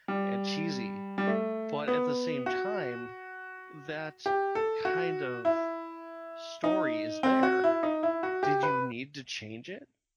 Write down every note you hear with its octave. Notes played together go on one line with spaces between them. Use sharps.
G3
G3
A3
B3
F#4
G4
A4
F#4
E4
D#4
C4
F#4
E4
D#4
E4
F#4
G4
B4